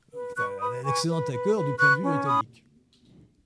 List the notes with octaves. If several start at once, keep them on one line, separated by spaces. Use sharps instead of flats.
B4
B4 C#6 F#6
B4 B5 D#6
B4 G#5 C#6
B4
B4
B4
B4 C#6 F#6
C#4
B5 D#6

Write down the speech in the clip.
c'est un, excellent accord du point de vue britannique.